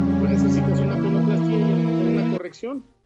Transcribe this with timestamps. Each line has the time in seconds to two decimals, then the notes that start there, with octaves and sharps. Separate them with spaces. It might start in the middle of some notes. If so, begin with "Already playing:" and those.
Already playing: F2 C#3 G3 C#4
0.82 E3 A#3 E4